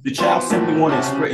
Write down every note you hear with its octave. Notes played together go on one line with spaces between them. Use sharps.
E3 F#3 B3 F4 C5
A2 D3 E3 F3 A3 A#3
C3 C#4 F#4 G4 A5
C#3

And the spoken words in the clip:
the child simply want to express